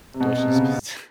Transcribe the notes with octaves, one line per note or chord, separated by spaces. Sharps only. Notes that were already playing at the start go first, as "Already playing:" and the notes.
C3
B2
C3
C3
C#3